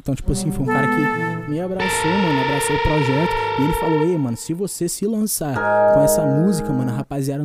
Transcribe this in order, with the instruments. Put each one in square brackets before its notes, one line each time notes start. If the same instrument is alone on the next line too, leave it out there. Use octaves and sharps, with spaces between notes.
[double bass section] B2 F#3 G3
[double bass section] G#3 B3 [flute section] A4
[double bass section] A#2 D3 E3
[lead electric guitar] A4 A#4
[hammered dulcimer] G#2 A#4 G#5